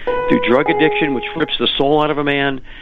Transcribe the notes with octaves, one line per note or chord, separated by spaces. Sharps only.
B4
G#4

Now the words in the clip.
through drug addiction, which rips the soul out of a man,